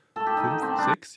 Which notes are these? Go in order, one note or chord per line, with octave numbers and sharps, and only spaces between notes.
A2 A3 A4
G4
D#4
D3 A3
C4
G3 D4